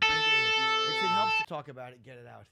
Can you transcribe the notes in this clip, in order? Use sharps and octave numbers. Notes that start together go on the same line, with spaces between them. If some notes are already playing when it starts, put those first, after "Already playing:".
A4